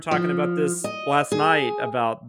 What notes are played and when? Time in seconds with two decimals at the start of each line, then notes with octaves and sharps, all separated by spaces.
0.11 F3
0.84 D#5
1.32 G#4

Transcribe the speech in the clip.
talking about this last night about